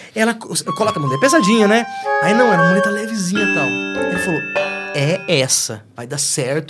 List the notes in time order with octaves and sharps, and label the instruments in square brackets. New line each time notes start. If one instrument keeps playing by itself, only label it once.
[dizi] C#6
C6
G5
[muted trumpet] G#4 [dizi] C#5
[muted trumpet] C#5 [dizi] G6
[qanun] G3 D4 E4 [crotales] F6 G#6 E7
[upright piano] C4 C#4 A4
A6
[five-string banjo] G3 D5 [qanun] F#5 [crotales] D#7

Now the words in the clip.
ela co- coloca a mulher pesadinha, né? Aí não, era uma muleta levezinha e tal. Aí ele falou: é essa, vai dar certo.